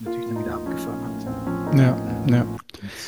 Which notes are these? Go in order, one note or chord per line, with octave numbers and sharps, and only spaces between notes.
A#3 F4
A2
D#4
A1
F3 C#4
A#3
A2
A1 C4
F3 C#4
A#3 D#4
A2
A1
F3